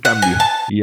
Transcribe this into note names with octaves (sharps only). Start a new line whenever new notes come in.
F#5
G#5
A5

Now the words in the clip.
cambio y